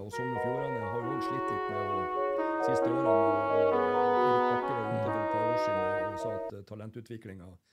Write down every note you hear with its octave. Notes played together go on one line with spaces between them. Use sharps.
F#4 A#4
B4 D#5 F#5 B5
A#4 C#5
G#5 C#6
E4 F#4
G#4 C#5 F#5 A#5
G#4
B4 E5
D#4
G#4 C#5
D#4 E4
A#4 C#5 F#5
C#4 E4
A#4 C#5 E5 A#5
D#4
A#4 D#5
B3 G#4
B4 F#5 A#5
F#4
B4 D#5 A#5
C#4 C#5
F#5 B5
D#4 E4
B4 D#5 A#5
F#4
A#4 D#5 F#5
E4
A#4 C#5 E5 A#5